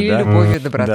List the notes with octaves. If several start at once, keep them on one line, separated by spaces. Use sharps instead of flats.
G#2